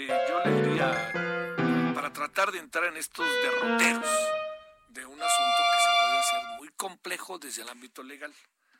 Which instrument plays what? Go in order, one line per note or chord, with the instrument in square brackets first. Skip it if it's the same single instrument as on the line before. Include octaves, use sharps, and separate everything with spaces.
[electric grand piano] C5 C#5 E5 F5
D3 G#3 A#3 F#4 A4 B4
E3 C5 G5
G#6 C7
F3 B4 F6
C3 E3 B3 G4
[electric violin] B4
A#3
D#5
[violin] F5 D6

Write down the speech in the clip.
yo le diría, para tratar de entrar en estos derroteros de un asunto que se puede hacer muy complejo desde el ámbito legal.